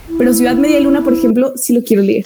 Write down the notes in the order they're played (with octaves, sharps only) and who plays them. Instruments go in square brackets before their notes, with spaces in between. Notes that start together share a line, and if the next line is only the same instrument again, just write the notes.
[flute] E4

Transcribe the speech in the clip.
pero Ciudad Media Luna, por ejemplo, sí lo quiero leer.